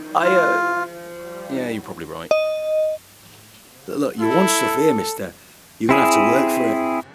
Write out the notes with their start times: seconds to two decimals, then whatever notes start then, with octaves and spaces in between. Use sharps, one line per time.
0.23 F4
2.31 D#5
4.20 E4 A4
5.89 C4 E4 G#4